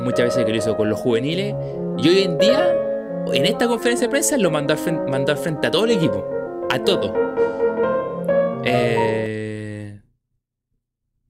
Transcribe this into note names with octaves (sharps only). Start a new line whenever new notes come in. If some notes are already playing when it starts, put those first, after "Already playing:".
Already playing: F#3
F#2 D#5
D#5
D#3 C#5
F2 D#5
A3
C4
C#3
C#2
F3
C4
C#3
C#3 C#5
D#5
A3 C#5
C#4
F3
C#3
C4
F4
A3
A2
C4
D#4
F#3
C#3
C4
D#4
F#3
A#4
C#3 C5
C4
A#4
F4
C5
A3
A#4
A2 C5
C4 A#4
A2 A#4
A3 A#4
A#4
C#2 C5
F3
A#3 C#5
C3
F5
C#2 D#5
F#3 A#5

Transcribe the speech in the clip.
muchas veces que lo hizo con los juveniles. Y hoy en día, en esta conferencia de prensa, lo mandó al frente, mandó al frente a todo el equipo. A todo. Eh,